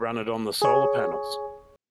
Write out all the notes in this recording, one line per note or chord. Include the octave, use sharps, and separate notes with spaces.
G#4 C#5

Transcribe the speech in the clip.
run it on the solar panels.